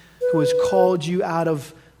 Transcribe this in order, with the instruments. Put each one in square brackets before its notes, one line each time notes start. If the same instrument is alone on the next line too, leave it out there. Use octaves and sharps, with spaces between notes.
[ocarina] B4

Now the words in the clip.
who has called you out of